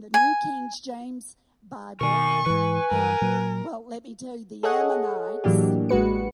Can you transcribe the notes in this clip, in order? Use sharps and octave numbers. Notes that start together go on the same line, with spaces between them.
G#5
B2 D#3 A#4 G#5 C#6
G#2 E3 B4 G#5
G2 E3 A#4
A#2 F#3
G#4 A4 C#5 D#5 F#5
A2 E3 F#3 A#3 D4 G4
A1 G#3 F#4 B4 C#7